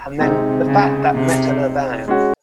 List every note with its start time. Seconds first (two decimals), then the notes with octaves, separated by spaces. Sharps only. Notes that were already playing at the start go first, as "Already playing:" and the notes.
0.19 C3 G#3 C4 D#4
0.66 C#3
1.14 C3
2.08 G#3 C#4 F#4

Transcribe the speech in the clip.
And then the fact that Metal Urbain